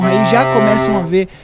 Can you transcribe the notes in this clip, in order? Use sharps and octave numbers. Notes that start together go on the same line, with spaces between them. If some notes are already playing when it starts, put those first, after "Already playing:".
C3